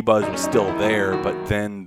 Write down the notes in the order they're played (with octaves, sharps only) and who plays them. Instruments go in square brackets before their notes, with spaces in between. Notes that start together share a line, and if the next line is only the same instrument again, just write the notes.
[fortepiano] F#2 D#4
C#4
D#4
D#3
E4
F#2
D#3 F#4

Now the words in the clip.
buzz was still there, but then